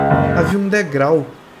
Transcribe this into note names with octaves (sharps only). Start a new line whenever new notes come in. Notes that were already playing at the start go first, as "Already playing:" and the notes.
Already playing: C#2
F#1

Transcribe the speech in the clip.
havia um degrau